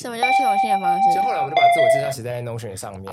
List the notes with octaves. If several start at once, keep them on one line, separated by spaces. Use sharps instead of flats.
G5
F5
E5